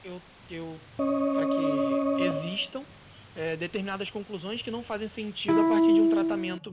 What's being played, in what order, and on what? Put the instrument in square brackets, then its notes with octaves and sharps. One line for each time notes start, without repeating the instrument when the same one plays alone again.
[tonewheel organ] C#4 C#5 D#5
[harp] E4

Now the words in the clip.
eu, eu para que existam é, determinadas conclusões que não fazem sentido a partir de um tratamento